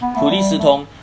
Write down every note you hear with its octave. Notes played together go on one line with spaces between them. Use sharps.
B3
A3
G3
A3